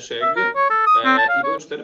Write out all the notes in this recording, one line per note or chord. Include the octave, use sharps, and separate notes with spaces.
E5
A#4
C#5
A4
D#6
C4
A5
F5
C#5